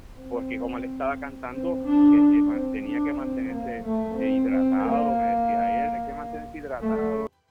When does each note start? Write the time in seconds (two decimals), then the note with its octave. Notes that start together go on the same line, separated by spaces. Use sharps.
0.18 C4
1.51 C4
1.84 D4
2.18 D4
2.50 C4
2.84 D4
3.17 C4
3.49 A#3
3.82 A3
4.15 C4
4.49 C4
4.82 A#3
6.80 A3